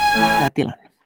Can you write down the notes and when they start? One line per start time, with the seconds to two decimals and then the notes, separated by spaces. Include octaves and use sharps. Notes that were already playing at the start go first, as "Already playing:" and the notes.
Already playing: G#5
0.13 E3 A3 C#4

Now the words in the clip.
tämä tilanne?